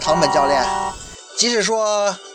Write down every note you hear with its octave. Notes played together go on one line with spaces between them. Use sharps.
G3 F#4 A#5